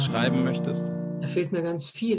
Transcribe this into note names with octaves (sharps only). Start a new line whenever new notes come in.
D3 F3 A#3 D4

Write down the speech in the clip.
schreiben möchtest? Da fehlt mir ganz viel.